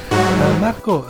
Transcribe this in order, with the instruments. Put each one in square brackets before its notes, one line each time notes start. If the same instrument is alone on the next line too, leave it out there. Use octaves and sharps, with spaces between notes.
[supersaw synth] G#2 F#3 F#4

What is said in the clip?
Eh, Marco,